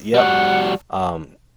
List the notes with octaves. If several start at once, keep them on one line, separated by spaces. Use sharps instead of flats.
G3 F#4 F#5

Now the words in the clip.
Yep. Um,